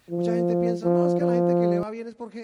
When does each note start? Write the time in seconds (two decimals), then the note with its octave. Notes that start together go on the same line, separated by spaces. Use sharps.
0.11 F3
0.84 F3
1.21 F3